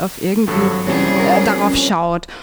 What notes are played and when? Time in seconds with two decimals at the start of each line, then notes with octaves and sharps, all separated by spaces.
0.47 G#1 G2 F#3 A4
0.87 F2 C3 E3 G3 C#4 G#4
1.16 A#4 A#5 C#6
1.57 C#4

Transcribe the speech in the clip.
auf irgendwie äh, darauf schaut.